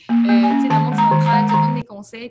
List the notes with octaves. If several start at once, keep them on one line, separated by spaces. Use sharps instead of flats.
A#3
A#3
G#5
C#4
D#3 A5
G#3
A#5
D#3
A#5
G#3
D#3 A#5